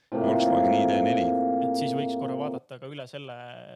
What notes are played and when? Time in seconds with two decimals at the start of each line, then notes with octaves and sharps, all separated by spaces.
0.12 A2 C3 F3 A#3